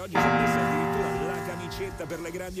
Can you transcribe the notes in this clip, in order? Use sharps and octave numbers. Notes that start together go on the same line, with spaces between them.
E2 A#2 G4